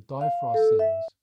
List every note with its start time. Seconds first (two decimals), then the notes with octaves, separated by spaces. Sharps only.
0.21 F5
0.54 A4
0.79 E5